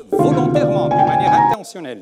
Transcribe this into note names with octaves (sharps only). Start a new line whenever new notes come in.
G4
D2 C3 D#3 A#3 F4
D5
G#5
G5
G#5
G#5
A#5